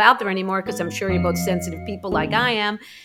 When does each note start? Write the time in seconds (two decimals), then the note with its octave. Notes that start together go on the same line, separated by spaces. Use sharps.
0.19 C#5
0.66 G#2 B3 A6
1.09 F2 F#3 D#5 F5 C7 C#7
2.12 G1 D#2 C#3 G#3